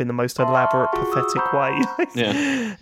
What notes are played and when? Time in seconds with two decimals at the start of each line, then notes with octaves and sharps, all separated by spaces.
0.39 E5 A5 C6
0.53 E5 A5 C6 C#6 F6
0.92 F4 F#4 G#4 F#5 C#6
1.12 D#6 E6
1.36 C5 F#5 A#5 B5 C#6 G6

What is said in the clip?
in the most elaborate, pathetic way. like, Yeah.